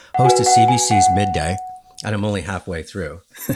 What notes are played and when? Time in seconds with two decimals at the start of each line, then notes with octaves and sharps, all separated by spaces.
0.14 F#5
0.24 F#4 B4 G#5
0.46 F#5
0.68 G#5
0.91 F#5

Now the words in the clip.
host of CBC's Midday, and I'm only halfway through.